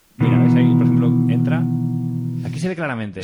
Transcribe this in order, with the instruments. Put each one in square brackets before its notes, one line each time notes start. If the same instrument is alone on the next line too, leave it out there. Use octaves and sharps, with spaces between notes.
[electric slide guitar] B2 D#3 E3